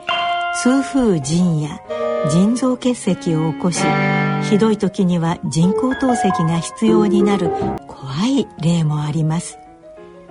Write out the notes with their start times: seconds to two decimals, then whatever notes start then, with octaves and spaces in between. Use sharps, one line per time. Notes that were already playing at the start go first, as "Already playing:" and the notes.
0.09 F5 C6
1.89 A#3 D5 D#5
3.04 C#4
3.74 D3 G3 B3
5.63 A4
5.91 G#6
6.09 F#5
6.30 C6
6.88 F3
7.20 G#4
7.45 G4
7.61 C2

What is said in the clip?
痛風腎や腎臓結石を起こしひどい時には人工透析が必要になる怖い例もあります